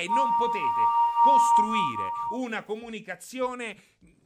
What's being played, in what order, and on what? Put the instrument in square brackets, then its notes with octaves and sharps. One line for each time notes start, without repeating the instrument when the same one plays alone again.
[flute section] A#5 D6